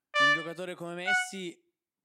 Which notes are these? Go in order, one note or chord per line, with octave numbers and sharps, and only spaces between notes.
D5
F#5